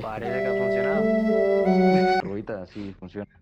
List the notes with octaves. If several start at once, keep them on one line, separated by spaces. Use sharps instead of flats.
G3 E5 F#5
A3
G3
F#3 F#5